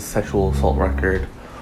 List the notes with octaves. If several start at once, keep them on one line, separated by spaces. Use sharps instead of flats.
C#2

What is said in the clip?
sexual assault record.